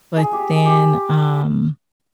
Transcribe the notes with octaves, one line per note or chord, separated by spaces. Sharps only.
G#4
G4
G#4
G4